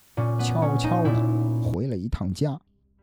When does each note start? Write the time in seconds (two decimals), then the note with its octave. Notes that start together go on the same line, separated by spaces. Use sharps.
0.17 A#2 C#4
0.39 B3
0.62 C#4
0.84 D#4
1.05 A#2 E4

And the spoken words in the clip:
悄悄的回了一趟家。